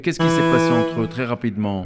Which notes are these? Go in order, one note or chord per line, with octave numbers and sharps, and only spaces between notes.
E3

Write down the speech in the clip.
Qu'est-ce qui s'est passé entre eux, très rapidement?